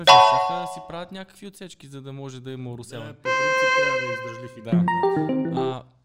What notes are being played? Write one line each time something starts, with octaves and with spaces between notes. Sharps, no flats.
C#5 E5 F#5 A5 B5 C#6
C5
F3
A#5
G4
D#3
C4
E3
G4